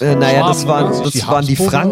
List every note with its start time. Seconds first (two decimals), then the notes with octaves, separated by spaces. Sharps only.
0.09 E3 B3 E4 B4
0.81 C#3 G#3 B3 F#4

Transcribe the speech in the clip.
Äh, naja, das Schwaben, waren, oder? das die waren die Franken.